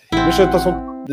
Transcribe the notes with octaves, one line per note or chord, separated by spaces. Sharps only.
A1 C4 E4 F#5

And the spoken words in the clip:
Myślę, że to są